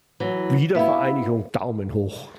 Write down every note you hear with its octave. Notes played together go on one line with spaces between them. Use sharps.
E3 F#3
B3 E4 B4 E5 F5